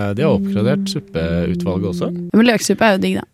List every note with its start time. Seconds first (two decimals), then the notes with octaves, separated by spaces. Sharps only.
0.19 G3
1.17 F3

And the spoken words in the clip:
De har oppgradert suppeutvalget også. Men løksuppe er jo digg, da.